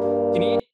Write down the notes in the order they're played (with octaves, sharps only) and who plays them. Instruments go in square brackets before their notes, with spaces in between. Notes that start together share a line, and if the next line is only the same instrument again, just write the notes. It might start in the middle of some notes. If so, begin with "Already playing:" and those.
Already playing: [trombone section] G2 G3 A#3